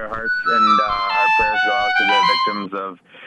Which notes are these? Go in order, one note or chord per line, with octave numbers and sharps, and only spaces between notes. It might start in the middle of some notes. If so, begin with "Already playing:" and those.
F#6
E6
D6
C6
A5
F#5
G5
B5
C6